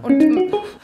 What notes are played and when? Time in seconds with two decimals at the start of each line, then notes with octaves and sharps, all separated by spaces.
0.09 C#4
0.20 D#4
0.37 F#4
0.53 G#4